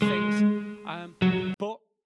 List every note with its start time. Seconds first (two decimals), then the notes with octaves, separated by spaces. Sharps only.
0.02 G#3
1.22 F#3